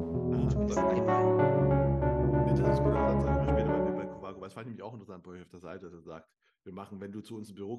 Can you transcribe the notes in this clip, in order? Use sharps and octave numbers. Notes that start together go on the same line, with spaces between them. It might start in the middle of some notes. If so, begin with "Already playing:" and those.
Already playing: E2
B2
C#2
G#3
F#3 C#4 E4
A2
D4 F#4
F#3
C#3 D4
C#2
C#4
C#2
B2 D4
C#2
D4
C#2
G#3 D4
G#3
C#4 E4
C#2
D2 C#4
D3 C#4
F#3 D4